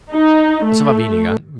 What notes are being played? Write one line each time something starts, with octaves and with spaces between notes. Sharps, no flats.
D#4
A3